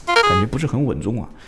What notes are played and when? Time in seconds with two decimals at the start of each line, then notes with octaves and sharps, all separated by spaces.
0.08 F4
0.16 A#4
0.23 G#4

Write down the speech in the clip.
感觉不是很稳重啊？